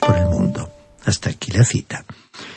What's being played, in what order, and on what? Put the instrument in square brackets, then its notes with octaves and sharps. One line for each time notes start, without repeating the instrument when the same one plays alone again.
[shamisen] D4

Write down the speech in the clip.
por el mundo. Hasta aquí la cita.